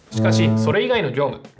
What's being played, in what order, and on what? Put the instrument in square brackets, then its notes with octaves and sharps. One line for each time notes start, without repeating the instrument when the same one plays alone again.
[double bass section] A2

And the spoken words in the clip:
しかしそれ以外の業務